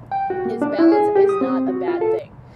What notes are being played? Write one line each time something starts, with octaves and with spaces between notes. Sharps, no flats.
G5
F#4
A#3
D4
E4
G#4
G4
D#6
C4
F#4
F4
A4